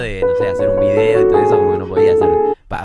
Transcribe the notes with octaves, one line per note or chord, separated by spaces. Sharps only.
B4
B4
C#5
C#5
A4
F#4
G#4
G#4
A4
G#4